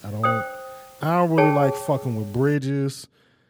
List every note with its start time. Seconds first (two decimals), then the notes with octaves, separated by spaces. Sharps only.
0.23 C5 G5 D#6
1.38 G#4 C#5 G5 A5